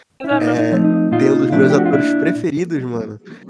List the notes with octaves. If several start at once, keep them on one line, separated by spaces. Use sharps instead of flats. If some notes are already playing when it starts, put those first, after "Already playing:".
E4
A#2 D#4
D#4
F3 A3 C4
D#4
A#2 D#4 F4
F3 A3 C4 D4 E4
G4
F#4
F4
A#2 D4 E4